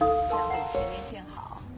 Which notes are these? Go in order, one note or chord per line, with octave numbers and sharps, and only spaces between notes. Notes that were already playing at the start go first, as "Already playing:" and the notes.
D#4 A4 F5 D#6
A#4 A5 C6
F#5 A#5
A#4 C#5